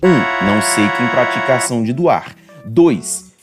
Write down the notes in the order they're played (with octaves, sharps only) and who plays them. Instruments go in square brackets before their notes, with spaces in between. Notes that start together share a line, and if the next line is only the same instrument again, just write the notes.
[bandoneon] E4 F4 C#5 E5 F#5 A#5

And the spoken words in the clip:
1. Um, não sei quem pratica ação de doar. 2.